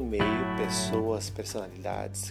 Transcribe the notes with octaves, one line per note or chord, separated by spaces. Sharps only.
A2 F#3 A3 E4